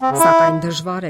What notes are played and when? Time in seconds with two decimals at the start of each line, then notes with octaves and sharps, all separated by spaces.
0.01 C4
0.10 C#3
0.19 E4